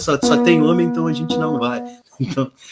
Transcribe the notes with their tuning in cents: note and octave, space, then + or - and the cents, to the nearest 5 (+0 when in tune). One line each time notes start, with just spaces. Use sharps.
B3 -40
B3 -30